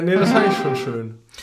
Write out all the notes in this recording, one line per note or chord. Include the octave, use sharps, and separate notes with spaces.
G#3
E3
A#3
C4
G4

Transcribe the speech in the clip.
Nee, das fand ich schon schön.